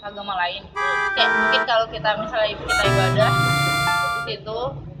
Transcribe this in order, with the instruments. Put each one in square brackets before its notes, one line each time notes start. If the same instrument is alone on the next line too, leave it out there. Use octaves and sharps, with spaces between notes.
[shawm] G4 [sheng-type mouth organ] G#4 B5 D6
[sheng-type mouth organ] A3 E4 A#4 [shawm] G4
[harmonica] F#5 F6
[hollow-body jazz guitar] B2 G4 D5 [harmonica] E4
[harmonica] F5 D6
[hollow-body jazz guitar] A5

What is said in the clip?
ke agama lain. Terus kayak mungkin kalau kita misalnya kita ibadah di situ